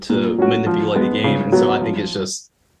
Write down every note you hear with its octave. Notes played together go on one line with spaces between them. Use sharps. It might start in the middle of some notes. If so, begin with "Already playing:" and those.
A#2
F#3 C#4 F#4
F3
G#3 B3
C#3
F#3 B3 F#4
F3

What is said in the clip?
to manipulate the game. And so I think it's just